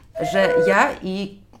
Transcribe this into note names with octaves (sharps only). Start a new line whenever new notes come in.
E5
F5
E5
B4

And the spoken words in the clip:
że ja i